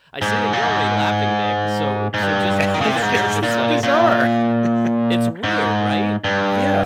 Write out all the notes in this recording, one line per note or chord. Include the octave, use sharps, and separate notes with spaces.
G#2
A#2
G#2
G#2
G2
D#3
C#3
C3
A#2
G#2
A#2
A#2
G#2
G2